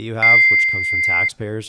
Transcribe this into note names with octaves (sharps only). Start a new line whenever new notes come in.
C7